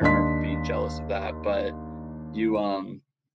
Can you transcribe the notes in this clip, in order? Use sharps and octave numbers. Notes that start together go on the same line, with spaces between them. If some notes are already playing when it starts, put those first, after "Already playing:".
D#2 D4 D#5 C6 B6